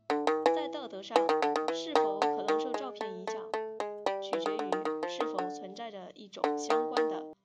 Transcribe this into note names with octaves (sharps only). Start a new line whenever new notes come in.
D3
D#3
E3
E3
D#3
D3
D#3
E3
D#3
D3
D#3
G#3
A3
A3
A3
G#3
G3
E3
D#3
D3
D#3
D#3
F3
D#3
D3
D3
D#3
D#3